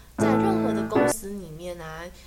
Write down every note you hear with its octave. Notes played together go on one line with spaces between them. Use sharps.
A2 E3 A3
B2 B3 D4